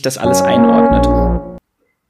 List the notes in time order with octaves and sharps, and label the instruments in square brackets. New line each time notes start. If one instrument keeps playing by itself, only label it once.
[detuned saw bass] F#2 [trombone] C#4
[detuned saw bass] A#3
A#1